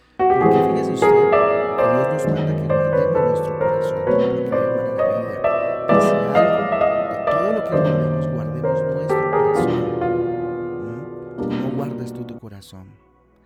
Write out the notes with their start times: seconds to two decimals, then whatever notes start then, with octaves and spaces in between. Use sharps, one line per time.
0.19 F#4
0.30 G4
0.41 A2 E3 G#3 C4 F#4 G#4
1.02 G#4 A#4
1.32 D5 E5
1.78 C5 D5
2.24 F#2 D#3 G#3
2.70 C5 D5
2.93 B4 C#5
3.15 A4 B4
3.61 A#4 C5
4.07 B2 F#3 A3 C4 B4 C#5
4.52 C5 D5
4.98 C#5 D#5
5.44 D5 E5
5.89 G2 E3 G#3 B3 D5 E5
6.35 D#5 F5
6.72 E5
6.81 D#5 F5
7.27 D5 E5
7.72 F#2 D#3 G3 A#3 D4 C5 D5
8.64 A#4 C5
9.10 G4 A4
9.33 G#4 A#4
9.55 E2 B2 G3 B3 D4 F4
10.01 F4
11.38 B2 G3 A#3 D4